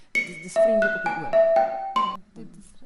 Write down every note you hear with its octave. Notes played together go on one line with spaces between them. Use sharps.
C#7
E5
F#6
G#5
E5
G5
C6